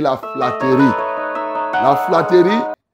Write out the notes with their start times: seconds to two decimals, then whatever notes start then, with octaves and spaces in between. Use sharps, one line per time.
0.22 A3 E5
0.41 A3 D#5
0.60 D#4 C#5
0.72 A4
0.79 D#4 B4
0.98 A3 C#5
1.17 D#4
1.35 D#4 E5
1.55 D#4
1.73 D#4 F#5
1.92 D#4
2.11 G#3
2.30 D#4
2.48 D#4